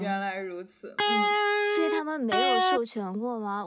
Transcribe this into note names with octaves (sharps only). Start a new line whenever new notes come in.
G#4
F#4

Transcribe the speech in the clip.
原来如此，嗯。所以他们没有授权过吗？